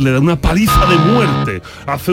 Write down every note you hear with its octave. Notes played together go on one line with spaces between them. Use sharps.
C#2 D#6